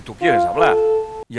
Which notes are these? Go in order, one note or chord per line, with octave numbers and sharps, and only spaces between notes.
F4
A4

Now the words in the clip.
tú quieres hablar. Y